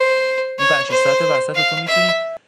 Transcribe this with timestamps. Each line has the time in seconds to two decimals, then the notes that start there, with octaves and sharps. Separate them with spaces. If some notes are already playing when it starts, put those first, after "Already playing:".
Already playing: C5
0.58 C#5
0.90 C5
1.55 F5
1.87 E5